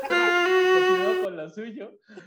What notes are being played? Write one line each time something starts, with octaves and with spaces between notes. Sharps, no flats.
F4
F#4